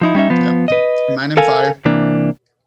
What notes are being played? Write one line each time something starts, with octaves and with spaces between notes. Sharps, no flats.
F3 D#4 E4
G3 C#4 D#4 E5
F3 B3
B4 D#5
A4 A#4 F5 G#5
C3 E3 A#3 D4